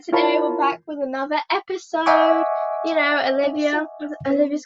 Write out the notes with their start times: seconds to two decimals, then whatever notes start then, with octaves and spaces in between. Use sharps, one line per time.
0.13 E4 F4 A#4 C#5 A5 B5
2.06 D#5 E5 F#5 G#5 C#6 D6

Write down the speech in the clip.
today we're back with another episode. You know, Olivia, with Olivia's